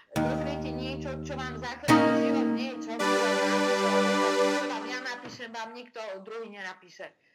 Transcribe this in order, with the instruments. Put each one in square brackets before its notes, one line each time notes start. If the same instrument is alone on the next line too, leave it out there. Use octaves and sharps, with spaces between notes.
[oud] D#2
A#3 C#4 D#4
[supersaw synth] G3 D4 B4 D5